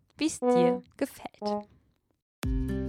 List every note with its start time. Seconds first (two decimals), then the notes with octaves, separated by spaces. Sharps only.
0.43 B3
1.41 G#3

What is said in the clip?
wie es dir gefällt.